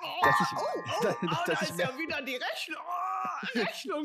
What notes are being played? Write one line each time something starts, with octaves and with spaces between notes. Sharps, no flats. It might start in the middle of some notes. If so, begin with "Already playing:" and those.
G#5 A#5 C6 D6 A6 A#6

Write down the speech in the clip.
dass ich. Oh, oh, oh, dass, oh, da ist ja wieder die Rechnung. Oh, Rechnung.